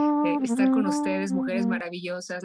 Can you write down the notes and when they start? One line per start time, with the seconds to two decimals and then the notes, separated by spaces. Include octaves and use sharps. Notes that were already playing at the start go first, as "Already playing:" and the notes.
Already playing: D4
0.40 C4
0.48 A#3
0.56 C4
0.84 D4
1.28 C4
1.51 A#3